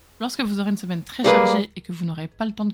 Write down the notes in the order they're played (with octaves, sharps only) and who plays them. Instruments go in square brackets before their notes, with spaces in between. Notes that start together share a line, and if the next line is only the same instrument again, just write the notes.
[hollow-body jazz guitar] G3 G#4 B4 [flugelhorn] A#3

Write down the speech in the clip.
Lorsque vous aurez une semaine très chargée et que vous n'aurez pas le temps de